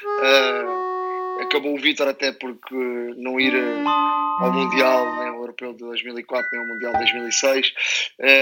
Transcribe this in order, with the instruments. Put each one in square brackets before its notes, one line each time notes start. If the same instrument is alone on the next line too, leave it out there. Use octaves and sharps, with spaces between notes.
[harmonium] G#4
F#4
[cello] D4
[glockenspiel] A5 C6 D#6
[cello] F#3
D#4 D#5
[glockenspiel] F#6 B6
[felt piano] G5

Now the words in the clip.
Uh, acabou o Vitor até porque não ir ao Mundial, nem ao Europeu de 2004, nem ao Mundial de 2006.